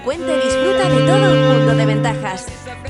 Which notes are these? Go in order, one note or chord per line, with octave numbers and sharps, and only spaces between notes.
C4
D3